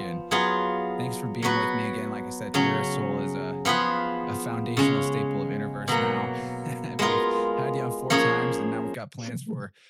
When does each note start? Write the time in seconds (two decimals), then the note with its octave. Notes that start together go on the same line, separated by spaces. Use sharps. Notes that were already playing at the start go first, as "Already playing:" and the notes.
Already playing: F3 B3 F4
0.31 F#3 B3 F4 G#4
1.42 F#3 B3 F#4 B4
2.54 C#3 F#3 C#4
3.65 F3 B3 F4 G#4 B4
4.77 C#3 G#3 C#4
5.88 B2 F#3 A#3
6.99 G#3 B3 F4 A#4
8.10 F3 A#3 C#4 G#4 C#5